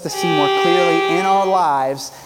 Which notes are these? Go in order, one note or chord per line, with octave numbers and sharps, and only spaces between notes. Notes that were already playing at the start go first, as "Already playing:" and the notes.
G4 G#4